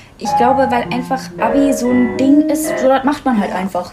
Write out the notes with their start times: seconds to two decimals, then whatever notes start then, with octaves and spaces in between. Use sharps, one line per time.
0.25 F2 D5 G#5
0.85 F3
1.38 E4 A#4 C#5 D#5
1.85 G2 F#4 B4
2.15 D#4
2.64 F4 C5 D#5 E5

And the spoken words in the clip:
ich glaube, weil einfach Abi so ein Ding ist, so das macht man halt einfach.